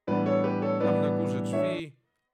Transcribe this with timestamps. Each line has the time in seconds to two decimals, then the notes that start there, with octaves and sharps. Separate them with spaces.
0.07 A2 E3 G3 B3 D4 B4 D5
0.26 A4 C#5
0.44 G4 B4
0.62 A4 C#5
0.80 A2 E3 G3 B3 D4 B4 D5
1.53 E3 A3 D4 C#5 E5